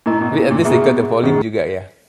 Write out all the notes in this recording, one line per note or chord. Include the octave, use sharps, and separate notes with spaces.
A#2 E4 A#4 D#5 A#5 C#6
B2
A#2
B2 G#4 B4 E5 A#5
D#3 C#4 G#4 C#5 F#5 C#6